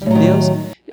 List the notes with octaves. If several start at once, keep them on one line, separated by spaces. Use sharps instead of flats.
A2 D#3 F#3 G3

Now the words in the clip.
de Deus, e